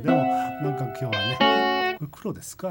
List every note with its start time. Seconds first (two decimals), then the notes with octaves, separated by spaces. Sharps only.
0.08 C4 E5 F#5
0.64 G4
1.13 C5
1.41 A3 C#4 F#4